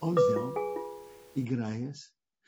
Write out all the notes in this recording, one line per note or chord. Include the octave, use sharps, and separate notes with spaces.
B4 D6
F4
G#4 G#5
F4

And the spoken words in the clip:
он взял, играясь,